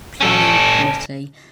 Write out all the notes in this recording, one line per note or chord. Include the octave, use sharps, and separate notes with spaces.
C#4 A4